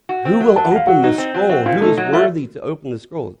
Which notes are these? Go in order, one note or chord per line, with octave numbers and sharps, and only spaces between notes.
F#4
C4
F#3
F#3 A5
F#5
A#2 F5
F#3 F#4 F#5
D#4
C4
F#3
C4 F#4 F#5
A#2 F4 F5
A3 D#4 A4
F#3
A3 F4